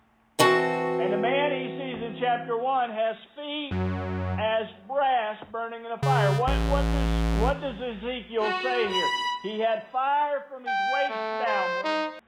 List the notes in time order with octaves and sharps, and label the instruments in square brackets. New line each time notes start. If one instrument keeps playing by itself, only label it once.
[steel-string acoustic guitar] E3 C4 F#4 A5
[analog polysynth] F#2 F#3
[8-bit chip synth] C#3
A1
[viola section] F#4
B5
[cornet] G5
A3
C5
D#4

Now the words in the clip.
And the man he sees in chapter 1 has feet as brass burning in a fire. What, what, does, what does Ezekiel say here? He had fire from his waist downward